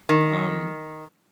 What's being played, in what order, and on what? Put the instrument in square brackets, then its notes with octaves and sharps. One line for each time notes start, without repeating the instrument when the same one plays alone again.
[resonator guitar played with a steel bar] D#3